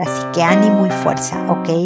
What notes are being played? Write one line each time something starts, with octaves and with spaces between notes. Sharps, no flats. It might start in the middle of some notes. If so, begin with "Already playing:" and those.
C3 D5
F#3 C4 D#4 D#5
C3 G5
F#3 C4 D#4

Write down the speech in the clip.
Así que ánimo y fuerza, ¿ok?